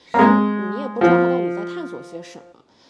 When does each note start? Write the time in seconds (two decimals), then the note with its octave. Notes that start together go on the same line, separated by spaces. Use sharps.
0.14 A#3
0.19 G#3
1.01 F3